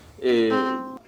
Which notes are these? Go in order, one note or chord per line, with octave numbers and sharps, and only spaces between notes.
C4